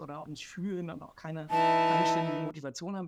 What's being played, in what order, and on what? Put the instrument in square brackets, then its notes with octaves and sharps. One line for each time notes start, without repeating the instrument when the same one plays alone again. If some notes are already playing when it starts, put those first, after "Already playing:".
[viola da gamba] E3 D#4 E4 [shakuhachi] A5